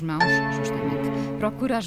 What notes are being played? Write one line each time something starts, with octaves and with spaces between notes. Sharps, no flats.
C#3 A3 A5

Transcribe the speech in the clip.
mãos, justamente, procura às